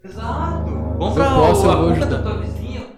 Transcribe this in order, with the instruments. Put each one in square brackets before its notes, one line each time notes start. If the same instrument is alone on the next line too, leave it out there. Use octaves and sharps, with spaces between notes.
[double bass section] G#1 D#2